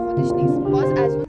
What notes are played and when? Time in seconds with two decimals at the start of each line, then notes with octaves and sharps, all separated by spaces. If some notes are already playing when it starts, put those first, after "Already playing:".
Already playing: A#3 F4
0.17 C3
0.30 F4
0.41 C3
0.48 D4
0.56 F4
0.65 D3 G4
0.83 C5
0.89 D3 G4
1.00 A#4